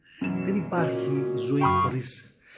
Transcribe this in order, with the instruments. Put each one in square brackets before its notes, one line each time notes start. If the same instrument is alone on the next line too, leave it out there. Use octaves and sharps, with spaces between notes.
[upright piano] F#2 E7 [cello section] B2 E3 F#3
[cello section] A#2 [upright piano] C#4 D#5 [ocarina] F#4
[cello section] F#2 F5 [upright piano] G5 B5 D#6 [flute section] C#6